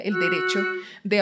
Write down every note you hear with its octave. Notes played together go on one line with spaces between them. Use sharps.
F#4 E6 F#6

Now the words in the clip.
el derecho de